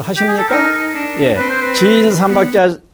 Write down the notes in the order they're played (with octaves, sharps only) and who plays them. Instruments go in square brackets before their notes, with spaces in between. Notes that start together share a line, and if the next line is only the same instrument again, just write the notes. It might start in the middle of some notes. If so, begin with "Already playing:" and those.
[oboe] G4
G#4
A4
[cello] D#4 [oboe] A#4
[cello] D4
[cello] C4 [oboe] B4
[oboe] C5
B4
[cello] B3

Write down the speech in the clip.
하십니까? 예. 지인 삼박자